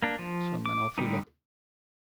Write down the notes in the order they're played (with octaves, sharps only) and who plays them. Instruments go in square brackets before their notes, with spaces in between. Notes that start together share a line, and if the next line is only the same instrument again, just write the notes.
[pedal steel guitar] A#3 D4
F3
D6
D3 G3 B3 D#4